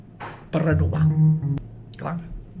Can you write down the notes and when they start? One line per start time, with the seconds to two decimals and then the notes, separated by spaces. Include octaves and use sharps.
0.72 F2
0.94 D#3
1.10 D#3
1.42 C#3